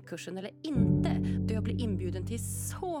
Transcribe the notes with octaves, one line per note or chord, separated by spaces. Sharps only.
G1 G2 D3 F#3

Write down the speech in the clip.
kursen eller inte då jag blev inbjuden till så